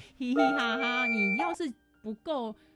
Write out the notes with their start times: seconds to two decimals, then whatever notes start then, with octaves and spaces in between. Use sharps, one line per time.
0.36 A#4 E5 G5 F6
0.79 D7
1.39 F#5 G#5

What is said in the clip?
嘻嘻哈哈，你要是不够